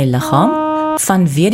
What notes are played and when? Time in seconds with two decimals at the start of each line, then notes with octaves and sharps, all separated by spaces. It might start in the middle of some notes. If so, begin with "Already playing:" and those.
0.22 D#4